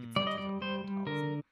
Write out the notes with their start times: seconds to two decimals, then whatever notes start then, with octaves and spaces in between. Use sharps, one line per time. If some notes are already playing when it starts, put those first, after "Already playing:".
0.16 G3 D5
0.27 D#5
0.38 G3 D5
0.61 G3 C5
0.84 G3
1.07 D3 A#4